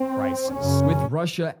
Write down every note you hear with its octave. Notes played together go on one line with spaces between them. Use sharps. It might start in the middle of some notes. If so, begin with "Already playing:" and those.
Already playing: C4
F#2 C#3 C#4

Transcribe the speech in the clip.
crisis. With Russia